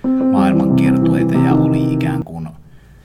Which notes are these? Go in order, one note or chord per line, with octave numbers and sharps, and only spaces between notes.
C4
C4
G3
E3
C3
C4
E3
E3
C3
D#3